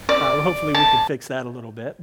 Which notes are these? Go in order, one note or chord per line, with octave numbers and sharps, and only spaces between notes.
D5
A5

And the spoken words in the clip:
Uh, hopefully, we can fix that a little bit.